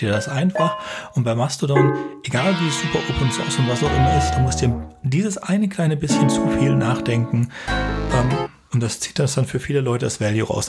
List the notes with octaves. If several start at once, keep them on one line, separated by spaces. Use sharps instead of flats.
C#5
D#5 A5 C6
D4 D#4 F#4 G4 A4 C#5
E3 A#3
D#2 F#4 F#5
E3 A3 C#4 D4
G#1 C4 C#4 E4 F#4 G5
A4
E4 A#5
F3 G#4 A4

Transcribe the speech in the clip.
dir das einfach. Und bei Mastodon, egal wie super Open Source und was auch immer ist, du musst dir dieses eine kleine bisschen zu viel nachdenken. Ähm, und das zieht das dann für viele Leute das Value raus.